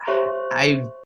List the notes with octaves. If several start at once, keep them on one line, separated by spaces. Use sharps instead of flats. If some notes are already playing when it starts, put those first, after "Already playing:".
G4 C5 C#5 E5 C6 C#6